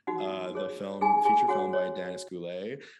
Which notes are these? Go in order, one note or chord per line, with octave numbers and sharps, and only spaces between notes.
D#4 F#4 F#5
G#4 C#5
D#4 G#4 G#5
G#4 G#5
F#4 G#4 C#5 F#5
C#5